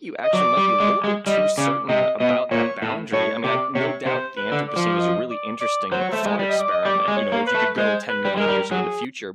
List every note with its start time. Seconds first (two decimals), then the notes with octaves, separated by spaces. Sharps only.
0.24 D#5
0.33 F#3 D5
0.57 G3
0.80 G#3
1.04 G#3
1.27 G3 D#5
1.57 C#3 D5
1.88 C3 D#5
2.19 B2 D#5
2.51 A#2 C#5
2.82 A2
3.13 A2 C#5
3.43 C3 D5
3.75 C3 C#5
4.06 C3 C5
4.37 B4
4.52 D3
4.68 D5
4.76 F3
4.99 D#5
5.30 D5
5.61 D5
5.92 F#3 C5
6.01 C#5
6.12 A3 C5
6.26 G#3
6.39 G3
6.49 D#5
6.59 D5
6.71 D#5
6.85 G3 D5
7.08 G#3
7.17 C#5
7.32 A#3
7.47 B4
7.55 A3
7.78 G#3 C5
8.09 B4
8.25 G3
8.37 G#3 A#4
8.48 G3
8.71 F#3 G#4